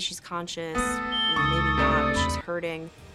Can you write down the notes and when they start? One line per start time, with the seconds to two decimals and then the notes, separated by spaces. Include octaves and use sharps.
0.75 E3 A3 B3 A4 D#6
1.12 G7
1.36 C#2 C#6 D#6
1.78 C3 A3 D4
2.16 E2 B5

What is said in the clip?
she's conscious, you know maybe not, but she's hurting.